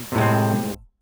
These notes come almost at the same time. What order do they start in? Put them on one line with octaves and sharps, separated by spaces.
C3 A2 G#3 C4